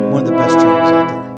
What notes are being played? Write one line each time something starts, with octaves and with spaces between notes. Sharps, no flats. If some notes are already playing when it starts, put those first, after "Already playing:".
Already playing: B2 G#3 C4 D#4
E3 E4